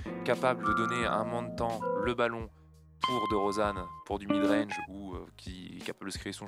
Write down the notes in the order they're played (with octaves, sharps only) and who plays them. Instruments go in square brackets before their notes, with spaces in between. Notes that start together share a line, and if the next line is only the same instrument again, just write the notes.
[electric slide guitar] A2 F3 B3
[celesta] D6 E6 F6
D#5
B4 C5 B5
[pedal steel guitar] C6
D4
G#5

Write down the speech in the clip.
capable de donner un moment de temps le ballon pour De Rosanne, pour du mid-range, ou euh, qui est capable de se créer son